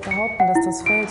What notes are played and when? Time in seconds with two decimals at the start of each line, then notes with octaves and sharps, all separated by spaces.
0.11 C#7
0.40 F#5
0.55 E4
0.86 D7